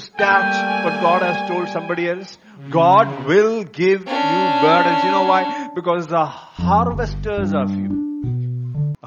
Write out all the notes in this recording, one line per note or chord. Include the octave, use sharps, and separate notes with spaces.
G3 A3 A#3 G5 G#5
C#3
C#4 D4
F2
G1
G2
D4
B2
D3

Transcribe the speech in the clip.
snatch what God has told somebody else. God will give you burdens. You know why? Because the harvesters are few. The